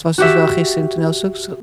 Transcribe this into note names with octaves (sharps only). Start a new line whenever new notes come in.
F#4 G4 E5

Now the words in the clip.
was dus wel gisteren in het toneelstuk.